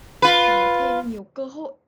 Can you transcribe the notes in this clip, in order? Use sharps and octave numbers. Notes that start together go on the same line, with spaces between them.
F4 B4